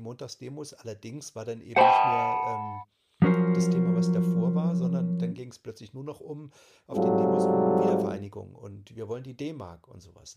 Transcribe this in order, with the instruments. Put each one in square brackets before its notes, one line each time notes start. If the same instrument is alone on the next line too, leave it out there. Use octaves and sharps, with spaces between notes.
[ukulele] C5 G5 [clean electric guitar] F#5 A5 B5
[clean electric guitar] F3 F#3 C#4 A#4 C5
[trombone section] G#2 F#3 G3 C4 F4 A4